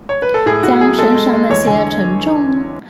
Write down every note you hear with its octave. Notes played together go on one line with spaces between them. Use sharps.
C#5
B4
A4
A2 G#4
A2 F#4
F#3 G#4
G#3 A4
G#3
G#3
E2 C#5
D3 G#5